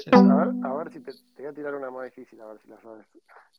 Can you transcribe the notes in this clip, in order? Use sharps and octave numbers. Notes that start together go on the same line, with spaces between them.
G3 B3